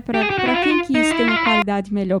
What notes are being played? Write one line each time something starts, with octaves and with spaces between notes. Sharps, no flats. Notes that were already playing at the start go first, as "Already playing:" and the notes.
G4
G#4
G4
F#4
E4
F4
F#4
F4
D#4
E4
F4
E4
F4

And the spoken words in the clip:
Para quem que isso tem uma qualidade melhor?